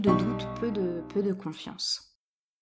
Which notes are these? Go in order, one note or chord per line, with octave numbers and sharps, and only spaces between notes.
B1 G3 G4 C#6